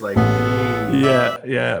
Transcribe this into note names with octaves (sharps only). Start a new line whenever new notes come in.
A1 G#3 B3 A4
D5 E5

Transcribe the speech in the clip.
Like, gee. Yeah, yeah.